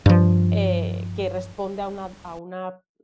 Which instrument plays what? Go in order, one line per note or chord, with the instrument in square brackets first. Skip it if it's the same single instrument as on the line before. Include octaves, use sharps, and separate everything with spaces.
[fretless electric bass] G2 F3